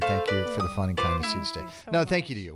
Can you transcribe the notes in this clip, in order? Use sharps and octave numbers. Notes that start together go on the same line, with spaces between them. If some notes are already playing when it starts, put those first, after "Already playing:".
A3 C5 F5
B4 D5
D#6
F4 B4 C5 D6
E4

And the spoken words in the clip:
Thank you for the fun and kindness each day. so no, thank you to you.